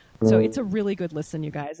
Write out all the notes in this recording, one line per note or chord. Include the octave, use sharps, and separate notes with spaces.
A2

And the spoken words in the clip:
So it's a really good listen, you guys.